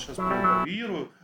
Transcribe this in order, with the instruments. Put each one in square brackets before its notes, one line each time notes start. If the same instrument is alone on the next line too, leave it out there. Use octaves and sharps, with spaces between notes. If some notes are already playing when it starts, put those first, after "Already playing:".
[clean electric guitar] F#3 [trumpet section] C#4 E4 A4
[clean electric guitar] G3
F#3